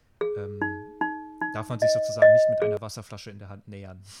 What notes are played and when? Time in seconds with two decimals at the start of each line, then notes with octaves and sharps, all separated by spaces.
0.21 G#4
0.62 D#4
1.01 D#4
1.41 D#4
1.82 D#5
2.22 D#5
2.62 G#4